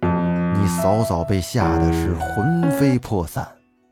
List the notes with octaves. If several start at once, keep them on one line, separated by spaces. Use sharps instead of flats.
F2
E5
E2
F#5
C#4